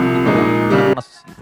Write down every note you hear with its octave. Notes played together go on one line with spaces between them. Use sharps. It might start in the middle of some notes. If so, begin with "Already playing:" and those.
Already playing: C2 C3 F3
A#2 G#3 D#4
C#3 G3